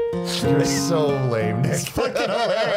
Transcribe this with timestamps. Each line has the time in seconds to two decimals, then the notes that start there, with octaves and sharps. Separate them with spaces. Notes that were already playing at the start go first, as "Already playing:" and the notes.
Already playing: A#4
0.13 F3
0.44 C#3 A#4
0.77 G#3
1.08 G#3 D5
1.41 F3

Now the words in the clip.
You're so lame, Nick.